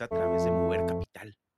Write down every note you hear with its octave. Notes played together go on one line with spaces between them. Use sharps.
F2 A3